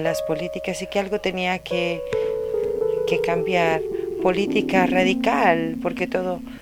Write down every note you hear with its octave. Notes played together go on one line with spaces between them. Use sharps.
C#5 D#5
B4 C#5
A4 B4
G#4 A#4
A4 B4
B4
G#4 A#4
G4 A4
F#4 G#4
F4 G4
E4 F#4
C4 D4
B3 C#4
A#3 C4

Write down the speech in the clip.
las políticas y que algo tenía que, que cambiar. Política radical, porque todo